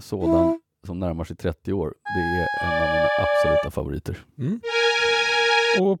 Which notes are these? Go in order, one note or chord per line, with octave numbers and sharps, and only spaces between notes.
E4
G#5
D5
A#4 G#5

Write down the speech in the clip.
sådan som närmar sig 30 år, det är en av mina absoluta favoriter. Mm. Och